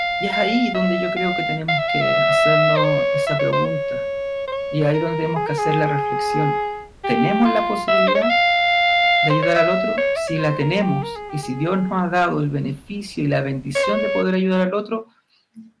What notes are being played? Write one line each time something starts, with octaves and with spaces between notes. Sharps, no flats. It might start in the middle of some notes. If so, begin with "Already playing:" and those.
Already playing: F5
F5
E5
F5
F5
E5
F5
E5
C5
C#5
E5
C#5
C5
C#5
C5
C#5
A#4
G#4
A#4
G#4
G4
F4
E5
C5
C#5
E5
F5
C5
C#5
E5
C#5
E5
C#5
C5
A#4
G4
A#4
G#4
G4
G#4
C#5
C5
C#5